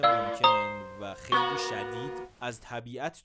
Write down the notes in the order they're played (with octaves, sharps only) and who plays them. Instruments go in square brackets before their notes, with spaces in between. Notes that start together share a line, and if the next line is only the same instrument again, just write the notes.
[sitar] A2 [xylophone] D5 F5 E6
[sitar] C5 [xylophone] A#5 D#6
[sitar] A#3 B3 F#4 [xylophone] C#6